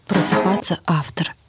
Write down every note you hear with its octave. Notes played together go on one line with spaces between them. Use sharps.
G2 B3 E4 G#4
G#2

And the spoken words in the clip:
Просыпаться автор.